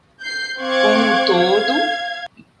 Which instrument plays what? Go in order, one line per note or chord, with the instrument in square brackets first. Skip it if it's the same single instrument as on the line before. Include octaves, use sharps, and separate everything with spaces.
[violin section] G6 C7
C4 F5 C#6 D6 F#6 G#6
F5 G#6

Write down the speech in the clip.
com o todo